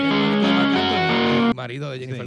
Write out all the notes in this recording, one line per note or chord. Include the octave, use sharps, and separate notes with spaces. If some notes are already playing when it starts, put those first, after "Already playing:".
Already playing: C#4
G#3
C#4
F#4
A#3